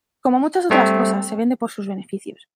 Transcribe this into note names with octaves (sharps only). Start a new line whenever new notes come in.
G3 A3 C4